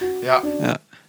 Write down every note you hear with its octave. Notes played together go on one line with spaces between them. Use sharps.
F#4
D4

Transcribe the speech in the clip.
Ja.